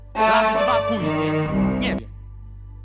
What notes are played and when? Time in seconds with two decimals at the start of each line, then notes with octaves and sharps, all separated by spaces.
0.19 A3
0.59 D5
1.01 D#3
1.50 C2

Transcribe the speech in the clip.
lat dwa później. Nie wiem.